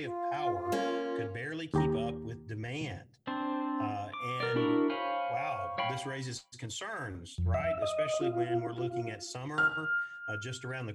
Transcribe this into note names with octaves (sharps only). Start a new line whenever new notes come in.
F4
A#3 C#4
D#2 G4 A#5
C4 D4 C5
D6
A#4 D5
D4 E4 F#4 A#4
C5 C#5 F5 G#5 B5
C#5 F5 G5 B5
F2
E5
D#5
F4
F4
F6